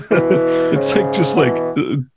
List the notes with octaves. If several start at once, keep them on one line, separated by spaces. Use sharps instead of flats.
B2 E3
G#2 C#3
F#3
B2 E3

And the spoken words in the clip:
it's like just like uh,